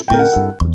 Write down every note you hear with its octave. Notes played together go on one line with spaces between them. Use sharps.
G5
A#4
F#5